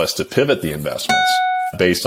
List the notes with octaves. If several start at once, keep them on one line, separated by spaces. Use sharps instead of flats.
F#5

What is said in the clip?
us to pivot the investments based